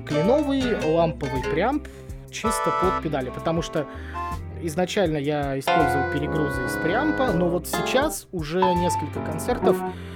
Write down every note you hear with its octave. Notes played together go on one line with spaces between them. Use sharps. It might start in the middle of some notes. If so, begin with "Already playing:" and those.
D#4 E4 A4 D5
E5
F#3 G#3 A3 B3
C5 G#5 A#5
D#4 A4
G#3 C4
A4 B4 D5 E5
A3
F4 A5
C#3 F3 F4 B4 F5 F#5
G#3 C#4 B4
G#2
C#3
G3 A3 F4 G#4
A5
F#1
F#3 F#4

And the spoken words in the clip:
кленовый ламповый преамп чисто под педали, потому что изначально я использовал перегрузы из преампа, но вот сейчас уже несколько концертов